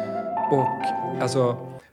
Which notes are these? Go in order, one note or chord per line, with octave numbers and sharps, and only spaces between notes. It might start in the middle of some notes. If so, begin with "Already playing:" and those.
Already playing: A2 G3 C4 E5
F5
A5
A5
G5
C3 F3 C4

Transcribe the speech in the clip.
Och, alltså,